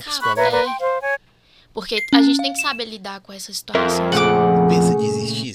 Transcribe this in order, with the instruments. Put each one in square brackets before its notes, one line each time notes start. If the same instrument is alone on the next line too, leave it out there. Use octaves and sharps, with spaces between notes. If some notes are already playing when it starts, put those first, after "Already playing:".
[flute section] B5 C#6 F#6
B4 C#5 E5 A#5
A#4 B4 D5 A#5
G5 C6
C5 F5
C#5 G#5
[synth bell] C7
C#4
F5
E7
[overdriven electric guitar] F2 [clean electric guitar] A#4 E5
[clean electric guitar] A#2 C#3 A3 [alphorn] G#4 [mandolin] F#5 D6